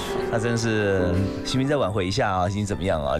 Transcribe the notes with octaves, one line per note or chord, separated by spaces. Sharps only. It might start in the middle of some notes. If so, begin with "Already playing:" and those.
Already playing: C2 F#3 G#4
G4
F#4
D3 G3 C4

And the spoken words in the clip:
那真是行不行再挽回一下啊，心情怎么样啊？